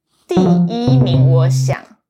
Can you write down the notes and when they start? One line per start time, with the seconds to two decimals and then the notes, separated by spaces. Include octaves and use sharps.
0.37 F#3
0.46 F3
0.87 C3
1.01 B2
1.14 C3